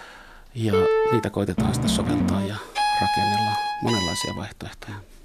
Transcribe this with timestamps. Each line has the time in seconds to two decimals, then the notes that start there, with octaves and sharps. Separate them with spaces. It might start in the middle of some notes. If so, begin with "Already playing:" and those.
0.73 A4
1.58 C#2 B2 A3
1.70 D2 B2
1.84 C2 F#3 A3
2.05 A#2 D4
2.20 F#2 F#3 A#3 C4
2.33 G3
2.75 G#5
3.87 B5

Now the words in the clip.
ja niitä koitetaan sitten soveltaa ja rakennella monenlaisia vaihtoehtoja.